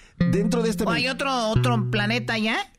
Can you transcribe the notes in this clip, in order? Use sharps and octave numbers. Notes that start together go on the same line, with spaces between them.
F3
B2